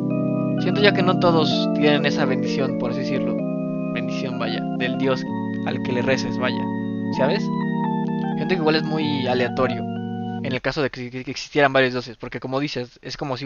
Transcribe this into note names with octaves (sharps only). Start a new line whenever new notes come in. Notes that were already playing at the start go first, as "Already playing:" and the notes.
Already playing: C3 E3 G3 B3 D4
D#5
F#5
F5
E5
F5
F3 A3 D4 E5
B4
A#4
C#5
D5
C#5
E3 G3 C4 D#5
F5
F#5
F5
F5
E5
F5
A#5
A2 F#3 A3 C#4
E3 G3 A#3 A5
B5
A#5
A5
A5
G5
G#5
G5
G#5
A2 F#3 A#3 A5
G#5
F5
F#5
E5
F5
F#5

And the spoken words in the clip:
siento yo que no todos tienen esa bendición, por así decirlo. Bendición, vaya, del dios al que le reces, vaya. ¿Sabes? Siento que igual es muy aleatorio. en el caso de que, que existieran varios dioses, porque como dices, es como si